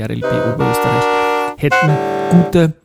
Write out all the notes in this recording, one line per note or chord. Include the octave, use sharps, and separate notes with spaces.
C3 D#4 B4
D4 F#4 A#4
C5 F#5
A2 D3 G3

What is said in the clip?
RLB Oberösterreich, hätten gute